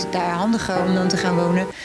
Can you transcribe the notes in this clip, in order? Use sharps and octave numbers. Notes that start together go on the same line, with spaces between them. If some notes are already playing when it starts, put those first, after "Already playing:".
Already playing: A2 F#3 A#3 D4 G4
F2 C3 E3 G3 F#4
F#4
G4
A4
A#4
B4